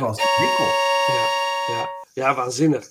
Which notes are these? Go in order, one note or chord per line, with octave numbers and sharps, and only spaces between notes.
C#5 A#5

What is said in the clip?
was in de winkel. Ja, ja, ja, waanzinnig.